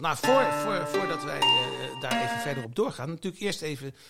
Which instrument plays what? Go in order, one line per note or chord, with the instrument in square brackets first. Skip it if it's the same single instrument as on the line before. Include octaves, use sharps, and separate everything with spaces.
[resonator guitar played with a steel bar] D3
G4
A#5
A#3